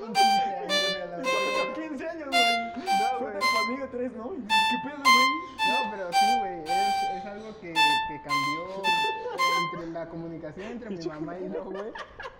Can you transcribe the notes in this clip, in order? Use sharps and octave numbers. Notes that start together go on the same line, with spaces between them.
G5
D5
C5
F5
G5
C6
A5
C6
A5
G5
G5
A5
C6
A5
C6